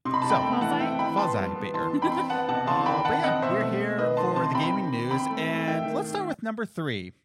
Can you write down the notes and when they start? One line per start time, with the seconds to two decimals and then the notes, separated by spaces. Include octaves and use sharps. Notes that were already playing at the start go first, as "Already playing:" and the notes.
0.05 C3 C6
0.14 B5
0.22 C3 A5
0.30 G5 B5
0.42 A3
0.61 E3 F#5 A5
0.80 C4 E5 G5
0.99 E3 G5 B5
1.17 B3 A5 C6
1.37 G3
1.55 B3
1.74 E3 A5 C6
1.93 E3
2.02 G5 B5
2.11 C4
2.30 B3 F#5 A5
2.48 C3 F#5 A5
2.67 E3 A5 C6
2.86 D#3 G5 B5
3.05 D#3 F#5 A5
3.24 C4 D#5 F#5
3.42 B2 C5 E5
3.61 A3
3.80 B2
3.98 D#3 B4 D#5
4.17 D#3 A5 C6
4.36 C3 A5 C6
4.55 C4 G5 B5
4.73 D#3
4.92 D#3
5.11 C4 G5 B5
5.30 A3
5.49 A3
5.67 D#3 E5 G5
5.86 D#3
6.04 D#3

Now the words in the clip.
So, Fuzzy. fuzzy beard. uh, but yeah, we're here for the gaming news, and let's start with number three.